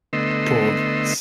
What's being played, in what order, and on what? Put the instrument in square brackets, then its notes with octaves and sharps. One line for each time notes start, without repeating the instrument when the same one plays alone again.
[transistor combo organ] D3 A3 B3 D#5 C6 E6